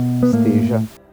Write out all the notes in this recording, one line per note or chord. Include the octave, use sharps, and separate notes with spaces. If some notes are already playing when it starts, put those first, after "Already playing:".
Already playing: B2
B3
A2 A#3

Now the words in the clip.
esteja